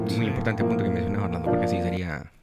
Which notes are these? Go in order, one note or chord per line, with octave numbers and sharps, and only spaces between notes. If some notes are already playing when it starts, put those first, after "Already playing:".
Already playing: A2 F3 A#3
A2 F3 A#3
F3 A#3 D4 F4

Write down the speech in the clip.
muy importante el punto que mencionas, Orlando, porque sí sería...